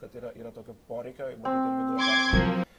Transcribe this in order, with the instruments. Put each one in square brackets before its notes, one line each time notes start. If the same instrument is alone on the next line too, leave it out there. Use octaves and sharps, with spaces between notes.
[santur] C4
[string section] C6 D6 G#6
[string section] F3 A#3 [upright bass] F#3